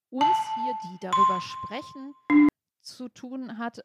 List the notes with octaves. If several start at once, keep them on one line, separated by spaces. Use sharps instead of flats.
A5
C6
D4